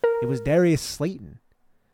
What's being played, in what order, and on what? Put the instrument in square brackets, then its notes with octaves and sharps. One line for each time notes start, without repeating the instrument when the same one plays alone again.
[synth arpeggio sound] A#4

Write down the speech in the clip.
It was Darius Slayton.